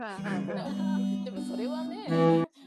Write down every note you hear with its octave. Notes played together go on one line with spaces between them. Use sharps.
E3 G3
G3 B3
B3 D4
E3 A3 C4